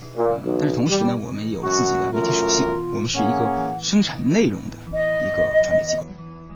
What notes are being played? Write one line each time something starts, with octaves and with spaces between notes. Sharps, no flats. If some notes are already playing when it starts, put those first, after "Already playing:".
A#2
B1
G3
F#2 F#4 C#6
F#2 A3 F4 A#4
A#3 C#4 G#4 F#5
D#5